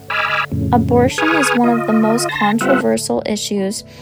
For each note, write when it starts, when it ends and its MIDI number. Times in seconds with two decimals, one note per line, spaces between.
0.10 0.45 75
0.10 0.45 80
0.10 0.45 83
0.10 0.45 86
0.10 0.45 88
0.10 0.45 89
0.52 1.09 41
0.52 1.09 45
0.52 1.09 49
1.18 1.57 68
1.18 1.57 71
1.18 1.57 80
1.18 1.57 85
1.18 1.57 87
1.18 1.57 89
1.64 2.29 65
1.64 2.29 75
2.29 2.52 81
2.29 2.52 84
2.29 2.52 94
2.61 2.81 55
2.61 2.81 59
2.61 2.81 60
2.61 2.81 65
2.61 2.81 76
2.61 2.81 78